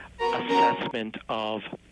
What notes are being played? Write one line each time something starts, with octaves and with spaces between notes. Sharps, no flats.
B3 F#4 A#4 A#5
C#4 F#4 A#4 A#5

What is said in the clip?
assessment of